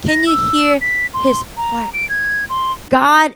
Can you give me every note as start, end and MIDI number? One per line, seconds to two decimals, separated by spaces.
0.08 0.25 94
0.27 0.73 88
0.81 1.06 95
1.14 1.41 84
1.57 1.90 82
1.94 2.08 98
2.10 2.45 92
2.49 2.72 84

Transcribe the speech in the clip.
Can you hear his heart? God